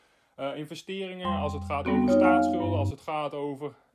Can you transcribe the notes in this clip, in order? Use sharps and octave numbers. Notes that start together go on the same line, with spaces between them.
F2 G3 C6
G3 B3 C4 F#4
D#4 F4 C#5
F5 G#5 F6
G2